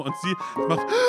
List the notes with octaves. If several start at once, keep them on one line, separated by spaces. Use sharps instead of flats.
G#5 C6
C6 D#6
A#5 C#6
C#4 G#4 C5 A#5 C#6
G#5 C6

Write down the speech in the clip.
und sie macht